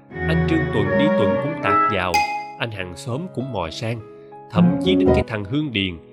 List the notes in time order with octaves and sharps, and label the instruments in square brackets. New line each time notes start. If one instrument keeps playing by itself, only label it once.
[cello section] E2 C#3 F#4
[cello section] F#3 G#3 A#4 [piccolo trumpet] C#5
[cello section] C3 D4
[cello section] D#4 G#4 [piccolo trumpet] E5
[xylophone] G#5 C7
[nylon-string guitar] D3 F3
C#4
C#4 F#4
D#2 B2 A#3 B4 D#5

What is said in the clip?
anh trương tuần đi tuần cũng tạt vào, anh hàng xóm cũng mò sang. Thậm chí đến cái thằng hương điền,